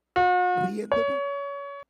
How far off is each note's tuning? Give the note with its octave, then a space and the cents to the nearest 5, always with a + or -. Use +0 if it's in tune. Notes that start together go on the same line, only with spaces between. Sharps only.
F#4 -45
C#5 +25